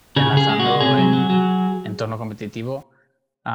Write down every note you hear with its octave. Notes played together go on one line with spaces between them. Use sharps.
C#3 G#4
C#3 G#4
G#3
F#4
G#3
C3 G#4
F#3
F#3
F#3